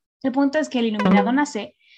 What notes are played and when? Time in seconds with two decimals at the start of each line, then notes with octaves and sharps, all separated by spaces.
0.99 B4
1.05 F#3
1.11 G3
1.17 B4